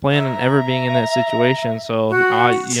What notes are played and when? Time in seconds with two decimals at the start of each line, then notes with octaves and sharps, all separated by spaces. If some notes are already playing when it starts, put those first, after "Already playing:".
0.11 E5 A#5
2.10 F#4